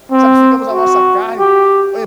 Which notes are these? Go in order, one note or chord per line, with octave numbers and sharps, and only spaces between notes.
C4
F#4
G4